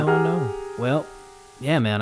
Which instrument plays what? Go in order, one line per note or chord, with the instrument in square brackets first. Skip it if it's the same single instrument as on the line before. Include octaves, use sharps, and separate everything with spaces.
[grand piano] G4 G#4 F#5 A#5 F6